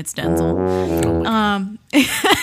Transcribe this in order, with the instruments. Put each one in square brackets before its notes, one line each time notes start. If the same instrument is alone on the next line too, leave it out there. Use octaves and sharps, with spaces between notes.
[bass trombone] E2
F#2
E2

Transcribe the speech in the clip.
It's Denzel. Oh my God.